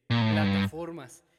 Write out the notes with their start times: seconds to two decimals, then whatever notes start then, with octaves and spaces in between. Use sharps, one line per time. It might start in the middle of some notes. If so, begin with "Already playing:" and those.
0.10 A#2
0.21 A2
0.32 G#2
0.44 G2